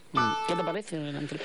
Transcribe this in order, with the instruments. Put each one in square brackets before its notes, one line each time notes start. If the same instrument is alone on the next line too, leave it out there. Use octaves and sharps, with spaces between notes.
[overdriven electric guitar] A4 [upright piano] D6 F#6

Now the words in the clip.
Mm, ¿Qué te parece la?